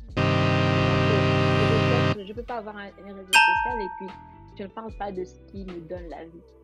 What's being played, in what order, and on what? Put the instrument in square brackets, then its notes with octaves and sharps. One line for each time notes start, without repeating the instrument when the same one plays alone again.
[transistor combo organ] G2 C3 D#3
[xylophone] A5 A#5 G6 D#7 G7